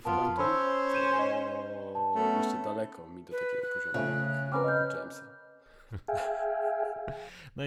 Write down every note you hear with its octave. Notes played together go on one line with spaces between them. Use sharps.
B3 F4 A#4 A5
C#4 C5 B5 E6
G6 D#7 E7
D#5
A5
A3 B3 C#4
B4
F#6
C#3 F3 A3 C#4
C4 C#4 A#4 B4 B5 D6 F6
D#5 G6
G#4 E5 F5 G5 G#5